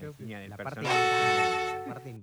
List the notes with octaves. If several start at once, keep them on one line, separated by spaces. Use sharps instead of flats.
F#4 A4